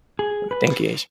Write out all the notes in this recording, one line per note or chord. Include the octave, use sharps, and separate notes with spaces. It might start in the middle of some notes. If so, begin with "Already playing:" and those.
G#4
B4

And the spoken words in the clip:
Denke ich.